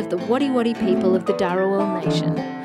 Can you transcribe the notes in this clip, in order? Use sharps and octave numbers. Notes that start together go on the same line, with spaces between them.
A3 A#3 C4 F#4 E5
B4 D5 D#6
A6
D#4 E5 A5 D6
D#3 E3 D4 F4 A4 D#5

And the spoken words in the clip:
of the Wodi Wodi people of the Dharawal Nation.